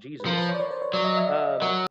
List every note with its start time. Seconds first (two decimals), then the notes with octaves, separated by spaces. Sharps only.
0.20 B4
0.26 F3 A#4
0.38 B4
0.49 C#5
0.54 D5
0.60 C#5
0.71 C5
0.82 C#5
0.93 F#3 D5
1.04 D#5
1.17 E5
1.27 E5
1.39 E5
1.62 F#3 A#4